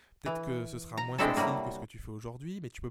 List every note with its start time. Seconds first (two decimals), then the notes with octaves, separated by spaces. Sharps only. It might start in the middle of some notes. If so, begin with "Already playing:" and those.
0.26 E3
0.97 A#5
1.18 G#3 A3 C4 D4 E4 A4
1.37 C3 F#3 G3 A#3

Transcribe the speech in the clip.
peut-être que ce sera moins facile que ce que tu fais aujourd'hui, mais tu peux